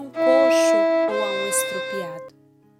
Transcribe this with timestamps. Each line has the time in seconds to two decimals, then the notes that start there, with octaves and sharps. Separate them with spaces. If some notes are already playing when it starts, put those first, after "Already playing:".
0.17 E4
1.11 C5